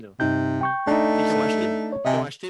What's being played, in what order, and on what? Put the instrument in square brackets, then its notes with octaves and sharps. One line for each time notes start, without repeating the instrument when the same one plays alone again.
[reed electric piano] G2 D#4 G6 [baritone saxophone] C3
[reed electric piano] G5 C#6 G6
[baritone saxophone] A3 [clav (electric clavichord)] D4 D#4
[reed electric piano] C#5
[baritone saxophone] C3 [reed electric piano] D#5 E5 G#5